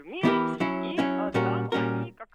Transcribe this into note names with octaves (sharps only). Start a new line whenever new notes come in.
E3 B3 E4 G4 A#4
F#3 C#4 E4
F#3 C#4 E4
A#2 G3 C#4 F#4 A#4
A#2 G3 C#4 F#4 A#4